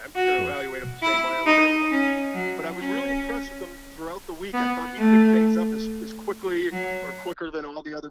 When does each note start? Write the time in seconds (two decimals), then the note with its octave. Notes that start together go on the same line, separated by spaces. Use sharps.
0.15 F#4
1.02 E4
1.46 D#4
1.91 C#4
2.34 F#3
2.78 C#4
4.53 B3
4.98 A3
6.72 F#3